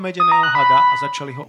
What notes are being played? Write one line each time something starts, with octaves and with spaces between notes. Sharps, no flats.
D#6
A#5
F#6
B5